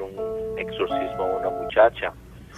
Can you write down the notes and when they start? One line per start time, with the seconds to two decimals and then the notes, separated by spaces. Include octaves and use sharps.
0.17 A3
0.90 C#4 E5 F5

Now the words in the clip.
un exorcismo a una muchacha